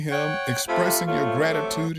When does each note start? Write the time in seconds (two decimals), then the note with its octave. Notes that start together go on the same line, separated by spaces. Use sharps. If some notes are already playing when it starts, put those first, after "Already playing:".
0.11 C#5 F#5 G5
0.68 C3 A3 F4 A4 B5
1.07 C3 F#3 A3 F4
1.43 A4 D6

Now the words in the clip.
Him expressing your gratitude